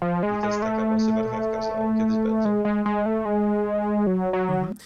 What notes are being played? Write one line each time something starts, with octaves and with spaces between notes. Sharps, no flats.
F3
G#3
G#3
A3
G#3
G#3
G#3
A3
G#3
F#3
F#3